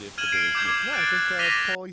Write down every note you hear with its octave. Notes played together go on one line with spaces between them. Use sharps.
F6 G#6 D#7 E7 F#7
G#6 C7 D7
D6 G6 G#6
F#6 A6 D7
D6 A#6 B6 D#7 F7 G7